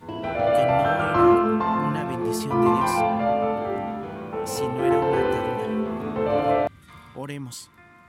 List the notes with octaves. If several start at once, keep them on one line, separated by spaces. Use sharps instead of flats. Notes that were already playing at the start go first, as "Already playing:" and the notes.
Already playing: E2
E4
E3 E5 G5
D5 F5
E3
D5 F5
E3 E5 G5
G3 F5 A5
E3 E6 G6
G3 D6 F6
F4 C6 E6
A3
A3
F3 A5 C6
F3
F3
F2
A3
A3
F4 B5 D6
F3 A5 C6
F3 G5 B5
A3 F5 A5
D2
D5 F5
D2
G3 A4
G3
G4
D2
G3
E3
G3
C4 A4
C4
A4
C4
F4 G4
A4
F3
A4 C5
B3 G4 B4
C4 G4 B4
D3
A3
A3
E2
D3
D2 A4 C5
D5 F5
D3
D5 F5
D3 C5 E5